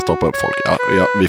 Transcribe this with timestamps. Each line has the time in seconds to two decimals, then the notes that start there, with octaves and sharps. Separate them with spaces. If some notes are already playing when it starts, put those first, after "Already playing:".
Already playing: F#4
0.33 C#5
0.79 B4